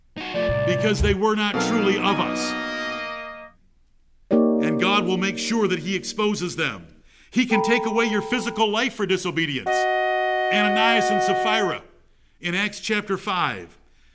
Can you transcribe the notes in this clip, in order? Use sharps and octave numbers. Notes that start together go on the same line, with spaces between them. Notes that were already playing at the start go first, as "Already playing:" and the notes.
D#4 F#4
F3 A3 D5
C2 A2
D2 G2
B2 F#3 B3 C4 D#4 A4 A#4 F5
A#3 D#5 G#5
A#3 D#4 G4 C#5 D5
A4 G5 A#5 B5
F#4 D#5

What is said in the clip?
because they were not truly of us. And God will make sure that He exposes them. He can take away your physical life for disobedience. Ananias and Sapphira in Acts chapter 5.